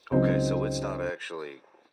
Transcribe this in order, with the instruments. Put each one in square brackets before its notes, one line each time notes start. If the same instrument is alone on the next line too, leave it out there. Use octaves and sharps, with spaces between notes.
[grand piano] C#2 C#3 F#3 C4 D#4